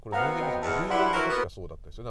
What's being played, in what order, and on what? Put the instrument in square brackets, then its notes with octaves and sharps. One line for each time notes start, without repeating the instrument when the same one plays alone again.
[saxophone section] F#3 B3 C4 [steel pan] F5 F#5 A#5
[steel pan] D#5 G5
[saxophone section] E2 [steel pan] A5
[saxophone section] G2 E4 [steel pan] D5 F#5 C6
[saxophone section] E3 F#4 A#4
A#3 B3